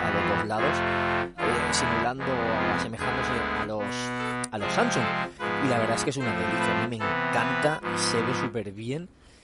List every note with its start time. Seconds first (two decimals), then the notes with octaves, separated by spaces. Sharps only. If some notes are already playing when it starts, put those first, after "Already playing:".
Already playing: F2 E3 B3
0.17 F4
0.57 F2 C3 F3 A3 G#4
1.37 E2 D3 G#3 B3 F4
1.78 E4
2.18 F2 C3 G#3 B3
2.58 F4
2.98 D2 D3 G#3 B3 G#4
3.79 B2 B3
4.19 A4
4.59 C3 F3 G#3 C4 G#4
4.99 A4
5.39 G#2 F3 G#3 B3 B4
6.19 A2 F3 A3 C4 C5
6.60 B4
6.99 C3 E3 B3 A4
7.40 B4
7.81 G#2 F3 B3